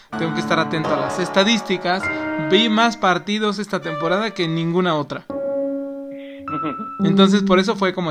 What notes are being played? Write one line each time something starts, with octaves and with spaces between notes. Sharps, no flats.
A2 D3 F#5 F#6
A1 F#3 G#3
D#4 F6 C7
D5
C#4
E6
G3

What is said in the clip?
tengo que estar atento a las estadísticas. Vi más partidos esta temporada que ninguna otra. Entonces por eso fue como